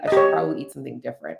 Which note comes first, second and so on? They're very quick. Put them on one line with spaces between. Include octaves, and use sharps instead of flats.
D#5 G4 C#5